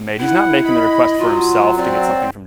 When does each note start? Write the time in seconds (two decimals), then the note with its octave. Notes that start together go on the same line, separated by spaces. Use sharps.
0.20 E4 F#5
0.64 D#5 B5
1.18 F#3 F4
1.78 C4 D5